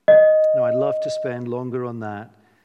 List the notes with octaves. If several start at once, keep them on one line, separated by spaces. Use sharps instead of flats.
D#5